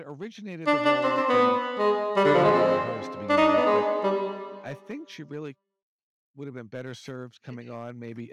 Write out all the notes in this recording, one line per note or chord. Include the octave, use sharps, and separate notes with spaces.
D4
D4
C4
C4
B3
G#3
G3
D3
F3
G#3
C4
D4
D#4
D4
B3
G#3
G3